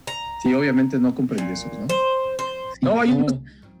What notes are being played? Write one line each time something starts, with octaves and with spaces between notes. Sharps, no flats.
A#5
A#2
C5
C5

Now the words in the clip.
Sí, obviamente no comprendí esos, ¿no? no, hay unos